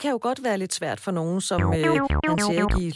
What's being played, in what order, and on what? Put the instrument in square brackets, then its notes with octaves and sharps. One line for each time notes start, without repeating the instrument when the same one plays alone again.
[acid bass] F#2
E4
C#4
D2
D#4
G#3
G#3
A1